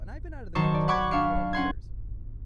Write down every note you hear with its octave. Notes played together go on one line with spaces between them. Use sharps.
D#3 F#3 D#4 C5 A5 C#6
D5
F#5 B5 C#6 D6 F#6 G#6
D4 F5 C#7
C#4 F#5 C6 G#6